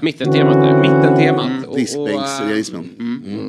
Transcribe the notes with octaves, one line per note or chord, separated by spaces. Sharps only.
D3 E3 C4 C#4 F#4